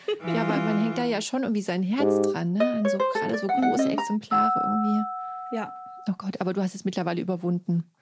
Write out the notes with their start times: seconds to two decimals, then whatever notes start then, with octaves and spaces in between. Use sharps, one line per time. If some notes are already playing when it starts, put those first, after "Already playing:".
0.22 E3 F4
1.99 G#2 G4
2.60 D#5
2.85 C#5
3.00 C5
3.15 A4
3.33 D5
3.49 F#5
3.62 F#5
3.79 D#5
3.98 A#5
4.31 F#5 E6